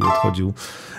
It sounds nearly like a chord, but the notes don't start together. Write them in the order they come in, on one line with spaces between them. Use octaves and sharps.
D6 C6 A5 E5